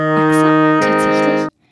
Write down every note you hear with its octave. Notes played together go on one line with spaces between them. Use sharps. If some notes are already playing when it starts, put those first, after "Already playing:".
Already playing: D#3 D#4
D#3 G#3 C4